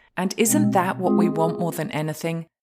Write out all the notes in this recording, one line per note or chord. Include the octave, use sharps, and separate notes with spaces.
B2 G#3 C4
G#3 C4 F4 G#4